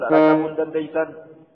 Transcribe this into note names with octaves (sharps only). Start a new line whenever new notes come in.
D#3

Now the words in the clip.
dhaqqabuu hin dandeeysan.